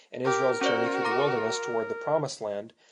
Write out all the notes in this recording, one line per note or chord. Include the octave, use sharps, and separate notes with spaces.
G4 A#4
C#4 F#4 C5 D5
A#5 D6 A#6